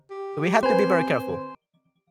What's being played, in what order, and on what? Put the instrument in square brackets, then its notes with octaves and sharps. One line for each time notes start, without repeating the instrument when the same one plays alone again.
[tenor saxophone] G4
[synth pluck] C4 B4 G#5 [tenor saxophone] C5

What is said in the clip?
So we have to be very careful.